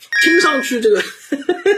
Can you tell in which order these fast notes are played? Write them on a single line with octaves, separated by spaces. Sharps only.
A#6 G#6 D7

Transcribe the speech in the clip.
听上去这个。